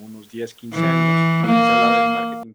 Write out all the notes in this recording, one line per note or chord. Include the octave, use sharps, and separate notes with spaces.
E3
A#3